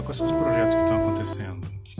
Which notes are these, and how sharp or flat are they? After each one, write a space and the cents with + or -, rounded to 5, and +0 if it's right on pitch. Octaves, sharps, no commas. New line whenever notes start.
E4 +0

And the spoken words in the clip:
Quais são os projetos que estão acontecendo?